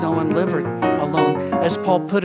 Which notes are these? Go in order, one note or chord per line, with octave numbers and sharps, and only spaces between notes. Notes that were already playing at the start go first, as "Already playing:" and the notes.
Already playing: G#2
A#2
G#3
F3
A#2
F#2 D#4 F#4
F#3
C#3 F#4 A#4
F#2
G#2 C#5 F5
G#3
D#3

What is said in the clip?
no one live alone. As Paul put